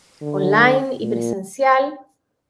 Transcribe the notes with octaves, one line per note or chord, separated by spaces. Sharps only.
D3
A#2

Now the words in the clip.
online y presencial.